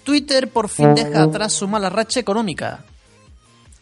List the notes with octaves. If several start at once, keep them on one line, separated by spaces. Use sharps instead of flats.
D3
D#3